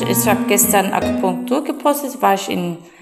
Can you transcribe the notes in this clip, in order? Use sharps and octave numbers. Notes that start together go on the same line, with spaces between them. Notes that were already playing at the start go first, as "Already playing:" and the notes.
Already playing: B2 A#3
B3
G#3
B3 D#5